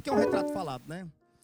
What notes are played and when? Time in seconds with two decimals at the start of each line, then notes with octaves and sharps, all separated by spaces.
0.11 G#4
0.17 D4
0.22 B4
0.27 F#4
0.33 D4